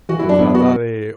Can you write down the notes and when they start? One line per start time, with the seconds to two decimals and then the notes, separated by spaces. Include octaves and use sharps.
0.09 E3 F#4
0.19 E4
0.24 F#2 D4
0.39 B3 E4
0.54 B3 F#4